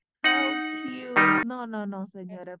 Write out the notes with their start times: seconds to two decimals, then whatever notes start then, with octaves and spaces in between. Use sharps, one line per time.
0.24 D#4 F#5
1.16 D#3 G3 D#4